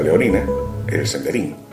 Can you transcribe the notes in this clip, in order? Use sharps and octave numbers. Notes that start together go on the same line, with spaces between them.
G3 A#4
C#2 B4
G#3 B4
G#2
A#2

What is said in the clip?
Leonina, El Senderín.